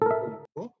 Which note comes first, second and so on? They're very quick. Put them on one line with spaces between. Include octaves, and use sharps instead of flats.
A4 A#4 E5